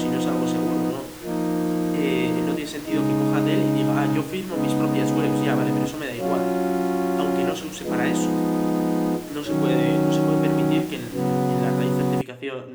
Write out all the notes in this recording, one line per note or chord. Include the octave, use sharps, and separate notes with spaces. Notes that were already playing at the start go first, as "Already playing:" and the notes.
Already playing: F3 B3 D#4
F3 A#3 D#4
C#3 G#3 D#4
C#3 G#3 B3 D#4
F#3 C#4 F4
F3 G#3 B3 D#4
D#3 F#3 C#4
C#3 F#3 B3